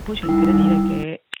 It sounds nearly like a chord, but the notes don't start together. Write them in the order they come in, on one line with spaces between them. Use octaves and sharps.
E4 D#4 G3